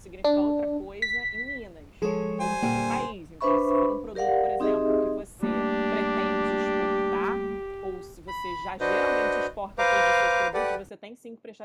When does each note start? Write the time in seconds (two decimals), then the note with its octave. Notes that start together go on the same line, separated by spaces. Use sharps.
0.24 D4
1.02 B6
2.02 F3 G#3 G#4 A4 C#5
2.40 C5 G#5
2.62 A#2 D3 G3 A#3 G5
3.41 D4 B4 C5 E5 B5 C#6
4.15 G4 A#4 D5 F5 F#5
4.60 C4 D#4 G4 G#4 D#5 E5
5.43 G3 A3 A#3 D4 G4
8.28 B5
8.80 D4 F#4 B4 C5 D#5
9.78 B4 C5 F5 A#5 D6
10.54 G4 A4 B4 D5 F#5